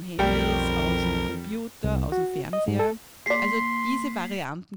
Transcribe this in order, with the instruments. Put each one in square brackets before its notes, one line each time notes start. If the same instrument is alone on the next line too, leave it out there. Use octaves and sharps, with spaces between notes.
[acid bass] B1 [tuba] F2 [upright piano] G3 G5 [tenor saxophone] A#4
[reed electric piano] C2
F#4
D#5
G#2
A4
[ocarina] A#3 [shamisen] G#4 D5 [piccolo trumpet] C6 [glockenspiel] B6 C7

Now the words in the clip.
Handys, aus dem Computer, aus dem Fernseher. Also diese Varianten